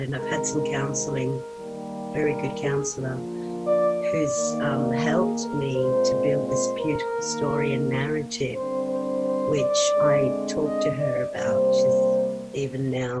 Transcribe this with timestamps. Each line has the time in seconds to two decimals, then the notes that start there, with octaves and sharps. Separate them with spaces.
0.17 C3 D#3 G#3 C4 A#4
0.52 A#4
1.57 D#3 G3 A#3
2.27 A#4
2.61 G#4
2.97 D3 F3 A#3
3.66 D5
4.01 D5
4.37 D#3 A#3
5.06 G#4
5.41 A#4
5.75 A#2 G#3 C4 C5
6.46 C5
6.80 A#4
7.15 D#3 A#3
8.54 D3 G3 C4 C5
8.89 C5
9.24 C5
9.59 D5
9.94 D3 G#3 C4
10.65 D#5
10.99 D5
11.34 C3 G3 A#3 C5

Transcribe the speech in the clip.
And I've had some counseling, very good counselor. who's um, helped me to build this beautiful story and narrative, which I talk to her about. She's even now